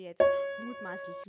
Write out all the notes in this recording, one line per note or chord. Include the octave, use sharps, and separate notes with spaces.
C#5